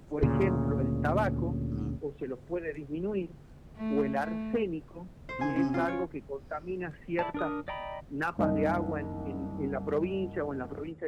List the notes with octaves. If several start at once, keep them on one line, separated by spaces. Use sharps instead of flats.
D2 A#2 C#3
A3
A3
C5
G#5
C#4
F4
C#5
E4 D5 A5
D4 A#4 D#6
D5 D#5 G5 A#5 B5
F#1 C2 D#3 D#5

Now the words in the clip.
por ejemplo el tabaco, Mm. o se los puede disminuir, o el arsénico, que es algo que contamina ciertas napas de agua en, en- en la provincia o en la provincia